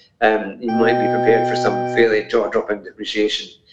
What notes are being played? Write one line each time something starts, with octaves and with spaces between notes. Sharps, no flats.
B2 G5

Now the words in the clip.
um, you might be prepared for some fairly jaw-dropping depreciation.